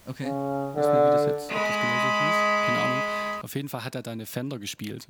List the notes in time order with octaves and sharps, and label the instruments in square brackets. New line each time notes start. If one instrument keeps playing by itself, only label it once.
[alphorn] C#3
D3
[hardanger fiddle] G#3 B5